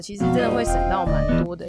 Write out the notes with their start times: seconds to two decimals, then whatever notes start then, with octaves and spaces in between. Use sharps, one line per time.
0.20 F2 B2 F#3 F#4 F5
0.38 D2 G#2 G3 F4 D#5
0.67 E1 C4 F5 G5
1.06 D#1 D2 D5 D#5
1.29 E3 B3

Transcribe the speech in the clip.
其实真的会省到蛮多的。